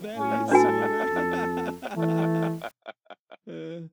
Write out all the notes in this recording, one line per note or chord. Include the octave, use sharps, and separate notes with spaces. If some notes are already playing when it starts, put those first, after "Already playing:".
A2 C#4
D4 F#4 A4 G#5
F2
E3 A3